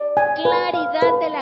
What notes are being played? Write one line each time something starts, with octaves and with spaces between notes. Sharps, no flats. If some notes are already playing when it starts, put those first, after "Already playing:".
Already playing: D5
G#5
B4
F5
B4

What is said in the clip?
claridad de la